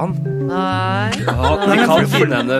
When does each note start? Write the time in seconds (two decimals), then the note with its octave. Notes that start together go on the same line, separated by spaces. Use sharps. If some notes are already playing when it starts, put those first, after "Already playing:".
Already playing: E3
0.10 C#3
0.25 G4
0.41 C#4
0.57 F#3
0.72 A2
0.88 B3
1.04 G3
1.19 B2
1.35 E2
1.50 G4
1.66 C#4
1.82 G3
1.98 C#3
2.13 E4
2.30 C#4